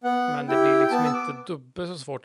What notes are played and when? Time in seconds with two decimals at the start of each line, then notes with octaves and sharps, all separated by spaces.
0.04 B3 F#5
0.48 E4 G4 G5
0.82 G5
0.91 B3 A5
1.06 E6
1.14 D6